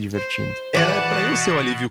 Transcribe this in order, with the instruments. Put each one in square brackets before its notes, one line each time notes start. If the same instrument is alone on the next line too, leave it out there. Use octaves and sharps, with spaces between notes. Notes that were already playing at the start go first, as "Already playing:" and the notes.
[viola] C5
[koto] E3 D5 [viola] F#5 A5 [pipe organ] B5
[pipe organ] B2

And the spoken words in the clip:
divertindo. Era pra eu ser o alívio